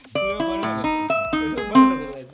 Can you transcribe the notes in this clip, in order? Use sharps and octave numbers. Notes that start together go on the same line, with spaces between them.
D5
E4
A2
D#4
E5
D#4
G#4
C4